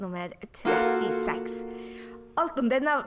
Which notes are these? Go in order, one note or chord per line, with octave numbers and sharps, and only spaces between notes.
A#3 F4 F#4 A4 A#4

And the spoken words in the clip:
nummer 36. Alt om denne